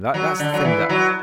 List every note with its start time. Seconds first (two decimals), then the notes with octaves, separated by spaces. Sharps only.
0.14 F#3
0.39 D3
0.54 F#3
0.64 E3
0.89 F#3